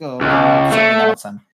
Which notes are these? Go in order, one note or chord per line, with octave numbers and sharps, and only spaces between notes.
C#2
A3